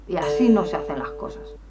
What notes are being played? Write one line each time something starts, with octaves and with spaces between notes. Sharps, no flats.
D3